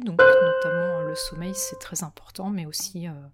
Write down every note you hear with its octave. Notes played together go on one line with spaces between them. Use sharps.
C5 F#6